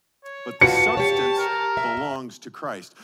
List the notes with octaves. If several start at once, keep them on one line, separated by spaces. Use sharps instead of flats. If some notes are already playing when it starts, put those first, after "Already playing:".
C#5
F4 F#4 B4 A5 C#7
G4 C#5
A#4
E5